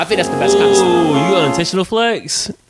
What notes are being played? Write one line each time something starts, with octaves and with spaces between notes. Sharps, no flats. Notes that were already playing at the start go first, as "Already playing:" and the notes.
F#2 A#3 C4 G#4
A3 C#4 F4 G#4 A4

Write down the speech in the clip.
I think that's the best kind of stuff. Ooh, you unintentional flex,